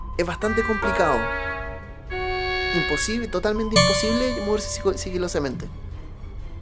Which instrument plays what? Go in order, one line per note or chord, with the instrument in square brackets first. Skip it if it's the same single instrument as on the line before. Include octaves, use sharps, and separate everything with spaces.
[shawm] G4
[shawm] C#4 [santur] A#4 C#5 E5
[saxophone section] F#4 [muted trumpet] C#5
[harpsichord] D5 C6 C#6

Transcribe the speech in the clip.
es bastante complicado. Imposible, totalmente imposible moverse sigilosamente.